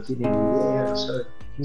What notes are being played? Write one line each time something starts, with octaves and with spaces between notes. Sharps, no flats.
C3 G#3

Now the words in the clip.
tiene ni idea, no sabe, ni